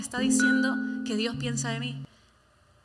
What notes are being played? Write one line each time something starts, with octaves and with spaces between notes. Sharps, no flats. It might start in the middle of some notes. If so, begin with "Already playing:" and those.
A3 C4 G#4
F#6
C#3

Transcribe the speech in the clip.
está diciendo que Dios piensa de mí.